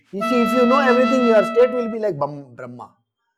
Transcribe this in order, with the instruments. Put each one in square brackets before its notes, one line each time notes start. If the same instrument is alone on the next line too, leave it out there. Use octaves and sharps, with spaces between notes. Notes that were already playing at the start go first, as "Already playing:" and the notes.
[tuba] A#3 [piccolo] E5